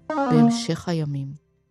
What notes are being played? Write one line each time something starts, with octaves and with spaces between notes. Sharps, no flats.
D#4
C#4
B3
A#3